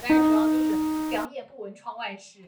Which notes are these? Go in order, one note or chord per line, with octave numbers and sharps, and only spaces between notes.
D#4